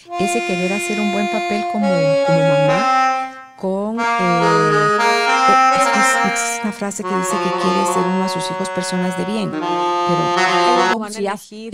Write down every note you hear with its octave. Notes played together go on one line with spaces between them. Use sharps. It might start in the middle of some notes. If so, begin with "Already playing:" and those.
F4
C#4
C#4
C4
A#3
G#3
G#3
A#3
C4
C#4
C4
A#3
C4
A#3
F#3
F3
F#3
F3
F#3
D#3
F3
F#3
F3
F#3